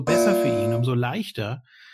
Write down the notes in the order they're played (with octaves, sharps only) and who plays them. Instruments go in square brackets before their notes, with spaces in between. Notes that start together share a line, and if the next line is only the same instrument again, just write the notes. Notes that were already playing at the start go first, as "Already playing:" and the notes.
[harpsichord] A#2 E4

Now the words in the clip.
besser für ihn, umso leichter.